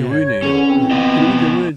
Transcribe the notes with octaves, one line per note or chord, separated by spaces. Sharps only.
C#5
E2 D3 C#4
E3 C4
B3 F4 D#5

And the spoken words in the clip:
요인이에요. 예. 그렇기 때문에